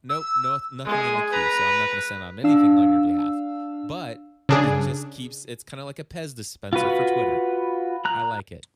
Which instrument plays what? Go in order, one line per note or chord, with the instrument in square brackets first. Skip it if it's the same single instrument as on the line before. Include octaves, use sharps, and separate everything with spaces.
[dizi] E6
[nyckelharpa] G#3 G#4
[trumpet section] B4 [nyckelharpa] A#5
[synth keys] D4 F5 E6
[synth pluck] C#3 D4 G#4
[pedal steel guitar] F4 F#4 B4
A#5 F#6